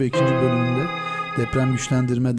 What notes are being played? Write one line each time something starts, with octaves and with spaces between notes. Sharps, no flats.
C3 E3 G#4 C5 D#6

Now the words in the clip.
ve ikinci bölümünde Deprem Güçlendirme